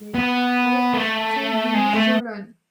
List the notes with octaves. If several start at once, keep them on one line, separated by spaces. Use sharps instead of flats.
B3
A3
G#3
A3